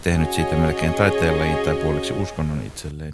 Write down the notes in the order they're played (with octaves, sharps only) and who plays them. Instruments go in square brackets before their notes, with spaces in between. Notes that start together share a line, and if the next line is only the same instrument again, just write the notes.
[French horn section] C#4 F#4 [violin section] G#4 C#5 D#5